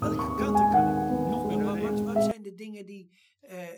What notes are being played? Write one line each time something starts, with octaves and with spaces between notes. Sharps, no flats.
D#2 D#6
C#6
G#3
G#5
D#3 F#5
B3
G#3
G#3
G#3 E5